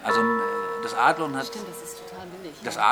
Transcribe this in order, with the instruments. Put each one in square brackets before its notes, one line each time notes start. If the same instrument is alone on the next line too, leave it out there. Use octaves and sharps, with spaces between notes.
[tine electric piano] A#4 B5 C#6 E6 A6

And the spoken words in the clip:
Also äh, das Adlon hat Stimmt, das ist total billig. Das ja.